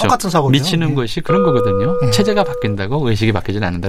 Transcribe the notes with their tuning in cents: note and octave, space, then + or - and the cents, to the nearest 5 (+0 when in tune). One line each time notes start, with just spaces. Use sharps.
B4 -10 D#6 -20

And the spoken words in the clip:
똑같은 사고죠. 미치는 예. 것이 그런 거거든요. 예. 체제가 바뀐다고 의식이 바뀌지는 않는다.